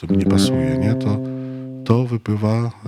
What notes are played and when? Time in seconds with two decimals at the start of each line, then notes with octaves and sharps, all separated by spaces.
0.10 G2
0.26 G2
0.43 C3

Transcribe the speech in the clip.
to mi nie pasuje, nie? To, to wypływa